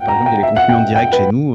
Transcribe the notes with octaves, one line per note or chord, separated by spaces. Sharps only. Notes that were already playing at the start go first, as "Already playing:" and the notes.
Already playing: F#5 G5
A#5
G5
E5
F#5
G5
G5
B4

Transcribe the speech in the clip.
Par exemple, il y a les contenus en direct chez nous.